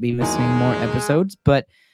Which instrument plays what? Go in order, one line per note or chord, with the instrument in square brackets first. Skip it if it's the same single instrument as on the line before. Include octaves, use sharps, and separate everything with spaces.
[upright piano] E2 D#3 F#3 A#3 E4 [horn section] G#3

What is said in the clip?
be missing more episodes. But,